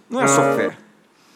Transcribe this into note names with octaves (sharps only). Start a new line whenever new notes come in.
C#3 A#3 D4 A#4 D5